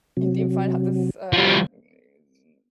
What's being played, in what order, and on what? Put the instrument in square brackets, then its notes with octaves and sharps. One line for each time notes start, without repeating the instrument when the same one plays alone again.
[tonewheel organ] C3 F#3
[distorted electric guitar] F3 G3